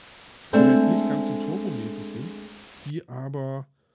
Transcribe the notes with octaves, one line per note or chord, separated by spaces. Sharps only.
G#3 A3 C4 D4